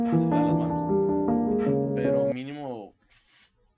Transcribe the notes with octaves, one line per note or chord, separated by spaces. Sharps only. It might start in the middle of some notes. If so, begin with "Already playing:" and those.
Already playing: A#3
E3
D4
E3
D4
G3
D4
A#3
G#3
C#3
G#3
C#4